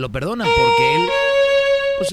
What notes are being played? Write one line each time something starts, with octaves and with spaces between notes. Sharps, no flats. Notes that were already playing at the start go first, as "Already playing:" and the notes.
A#4
C#5